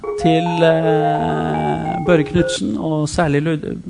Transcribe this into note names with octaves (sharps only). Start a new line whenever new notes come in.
G#4
F5
A5
C#5
A4
F5
A5
D#6
G#5
G5
G#4
C5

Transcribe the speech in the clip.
til eh, Børre Knutsen, og særlig,